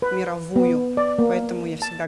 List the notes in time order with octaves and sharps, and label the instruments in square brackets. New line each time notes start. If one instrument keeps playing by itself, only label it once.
[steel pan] B4
B3
D5
A#3
A5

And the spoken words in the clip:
мировую. Поэтому я всегда